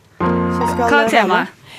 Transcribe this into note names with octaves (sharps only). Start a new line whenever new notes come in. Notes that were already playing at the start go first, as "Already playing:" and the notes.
F2 F3 A#3 C6
A#5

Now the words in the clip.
Som skal Hva er temaet?